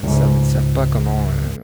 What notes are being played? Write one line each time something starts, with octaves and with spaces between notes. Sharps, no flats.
C#2 G#2